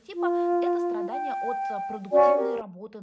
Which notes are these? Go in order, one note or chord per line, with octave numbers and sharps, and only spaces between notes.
F4
G5
C#4 F#4 D5 G#5
G4 A#4